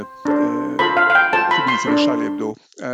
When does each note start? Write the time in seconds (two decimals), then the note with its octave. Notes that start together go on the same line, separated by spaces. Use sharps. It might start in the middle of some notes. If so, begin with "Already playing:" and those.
Already playing: C5
0.25 D4 A4 C5
0.79 F4 A4 C5 B5
0.97 F5
1.10 F5
1.15 G5
1.33 F4 A4 C5 A5
1.51 B5
1.68 C6
1.86 D4 A4 C5